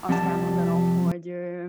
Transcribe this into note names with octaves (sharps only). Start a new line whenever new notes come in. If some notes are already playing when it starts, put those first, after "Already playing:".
F2 C3 G3 F#4 A5